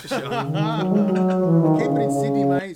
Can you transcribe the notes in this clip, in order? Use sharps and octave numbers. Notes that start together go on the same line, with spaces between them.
C#3
D#3
F#3
G#3
F#3
E3
D#3
C#3
C#3
C#3